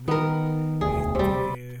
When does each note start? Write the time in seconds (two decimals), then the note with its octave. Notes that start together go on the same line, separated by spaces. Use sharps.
0.08 D#3 B3 A#4
0.81 E1 D2 G#4
1.15 C3 G3